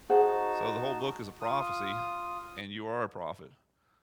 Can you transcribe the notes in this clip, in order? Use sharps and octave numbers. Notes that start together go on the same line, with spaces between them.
D#4 F#4 G#4 C5 F#5 A5
F4 D#6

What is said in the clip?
So the whole book is a prophecy, and you are a prophet.